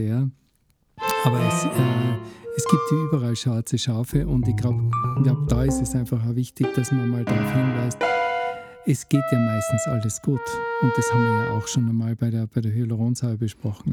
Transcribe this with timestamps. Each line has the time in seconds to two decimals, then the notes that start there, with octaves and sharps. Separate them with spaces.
1.00 A4 C5
1.35 E3 F3 D#5
1.71 A2 F#3 F4
2.44 A#4
2.66 C6 D6
4.13 G1
4.43 G#2
4.71 A#2
4.93 D6
5.04 B2
5.17 C#3
5.30 D3
5.48 B1
5.68 C4
6.63 G4
7.27 C#2 G#2
8.01 B4 F5 F#5
9.15 E5
10.36 A#4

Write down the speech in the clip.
Ja. Aber es, äh, es gibt überall schwarze Schafe und ich glaube, glaub, da ist es einfach auch wichtig, dass man mal darauf hinweist, es geht ja meistens alles gut. Und das haben wir ja auch schon einmal bei der, bei der Hyaluronsäure besprochen.